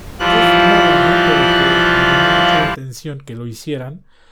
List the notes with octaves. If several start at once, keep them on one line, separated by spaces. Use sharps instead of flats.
E3 F3 G3 F4 F#6